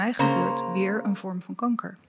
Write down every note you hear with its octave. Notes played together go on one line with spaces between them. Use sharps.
C#3 A#3 C5 A#5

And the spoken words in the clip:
eigen beurt weer een vorm van kanker.